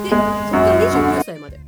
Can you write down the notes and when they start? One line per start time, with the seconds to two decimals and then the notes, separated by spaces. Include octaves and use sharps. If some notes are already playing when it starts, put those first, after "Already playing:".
Already playing: G#3
0.12 G#3
0.53 F#2
0.95 D3